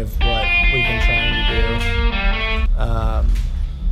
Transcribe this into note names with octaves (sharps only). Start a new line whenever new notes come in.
G4
F4
F4
A3
F4
D4
D4
A#3
A#3
G3
A3